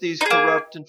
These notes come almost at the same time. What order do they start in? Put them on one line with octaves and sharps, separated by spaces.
D#4 G#4 A#3